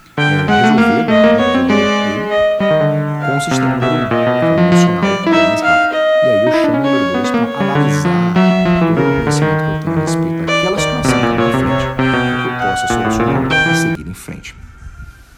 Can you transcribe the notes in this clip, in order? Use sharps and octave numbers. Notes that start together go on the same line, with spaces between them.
D3 G5
G#3 F#5
A3
A#3 F5
A3 D#5
A#3
B3 C#5
C4
G#3 D5
D#5
G3 D#5
D#3
D3
F5
C3
B2 E5
A#2 D#5
B2
E3
F3
F3
F3
G3 D5
E4
D#4 E5
F5
D#5
D#4
E4
D4
C#4
C#5
B3
B3
A#3
C#5
G3
D3
F3
F#3 E5
F#3
F3
E3
C#3 A#4
D3
D#3
E3
D#3
E3
D5
D#3 D5
C3
B2 D5
A#2
A#2 C#5
C3
C#5
C3 G5
B2
F#5
A#2
A2
A#2
C#3
C3
D#3 G5
E3